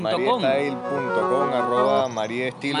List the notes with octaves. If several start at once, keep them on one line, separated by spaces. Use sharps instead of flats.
F#3
F#3
B3
F#3
F#3 C#5
B4
F#3
A#4
F#4 G#4
B3 G#4
F#4 B4
G#3 D#5